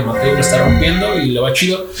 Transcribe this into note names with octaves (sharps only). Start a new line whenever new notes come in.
F2 F#3 C5 F#5 A#6 C7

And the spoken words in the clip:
Mateo lo está rompiendo y le va chido.